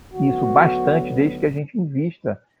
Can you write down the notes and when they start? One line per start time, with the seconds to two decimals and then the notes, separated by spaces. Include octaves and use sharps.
0.12 D2 D3 F#3 B3 F#4